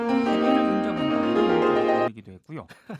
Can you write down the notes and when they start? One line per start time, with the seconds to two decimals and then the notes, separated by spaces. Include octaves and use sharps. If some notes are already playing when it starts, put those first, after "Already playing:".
Already playing: A#3
0.09 C4
0.26 D#4 G4
0.44 C4 D#4
0.96 C4 D#4
1.09 A#3 C#4
1.23 C#4 F4
1.35 F4 G#4
1.49 G4 A#4
1.62 G#4 C5
1.75 D#5 G5
1.88 D#5 G5